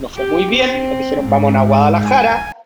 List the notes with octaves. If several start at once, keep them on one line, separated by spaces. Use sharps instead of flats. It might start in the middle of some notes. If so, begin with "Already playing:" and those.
G4
C4
G#2
G#5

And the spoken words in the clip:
Nos fue muy bien. Nos dijeron, vamos a Guadalajara.